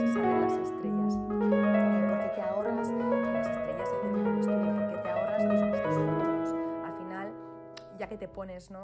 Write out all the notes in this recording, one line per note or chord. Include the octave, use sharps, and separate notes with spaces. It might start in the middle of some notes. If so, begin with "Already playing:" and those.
Already playing: A#3 C#5 D#5
G#4
F#4
E4
F#4
G#3
G#3 G#4
A#4
C#5
D#5
E5
E5
C#5
D#5
E5
D#5
G#4
A#3 A#4
A#4
B4
B4
C#5
D#5
E5
D#5
D#5
C#5
B4
B4
G#3 B4
G#4
A#4
B4
D#5
D#5
D#5
D#5
D#5
E5
D#5
G#3 E5
D#5
D#5
C#5
D#3 B4
G#4
E4
E4